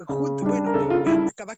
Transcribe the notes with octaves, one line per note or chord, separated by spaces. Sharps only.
C#3
G3 D4
A#4
C#3 A4
F4
G3 D4 E4